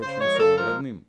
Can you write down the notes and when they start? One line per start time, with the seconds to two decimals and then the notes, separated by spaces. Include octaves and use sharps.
0.02 C#3 C5
0.20 F3 G#3 C#5
0.32 A#4
0.39 C#3 A4
0.57 F3 G#3 A#4